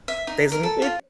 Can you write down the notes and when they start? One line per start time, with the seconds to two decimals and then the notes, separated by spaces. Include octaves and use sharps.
0.08 E5
0.27 D#4
0.52 A#4
0.63 A4
0.82 F4